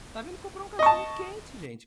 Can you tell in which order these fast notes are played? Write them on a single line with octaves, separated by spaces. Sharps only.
D#5 C#6 A5